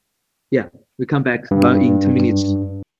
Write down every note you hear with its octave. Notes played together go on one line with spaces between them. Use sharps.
G2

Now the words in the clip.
Yeah, we come back about in 10 minutes.